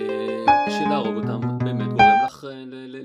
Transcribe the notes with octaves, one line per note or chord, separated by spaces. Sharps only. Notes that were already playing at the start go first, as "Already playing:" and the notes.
Already playing: G4
C5
C5
D4 G#5
G#3
G#3
G#3
B2
B2
B2
G#3
G#3 G5